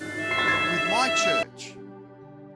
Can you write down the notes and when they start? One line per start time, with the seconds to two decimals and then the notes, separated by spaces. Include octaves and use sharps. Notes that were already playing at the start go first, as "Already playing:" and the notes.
Already playing: F#6 A6 C7
0.22 E5
0.31 C7
0.38 A6
0.48 G#6 C7